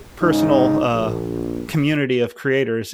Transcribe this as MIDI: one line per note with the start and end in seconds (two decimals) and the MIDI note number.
0.22 0.81 44
0.22 0.81 49
0.22 0.81 63
0.91 1.62 34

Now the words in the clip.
personal uh, community of creators.